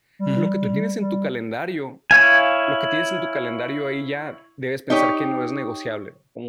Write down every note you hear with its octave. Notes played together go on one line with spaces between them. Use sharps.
G3
G3
E4 C#5 F5 G#5
D#4 G4 C#5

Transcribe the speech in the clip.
lo que tú tienes en tu calendario, lo que tienes en tu calendario ahí ya debes pensar que no es negociable, como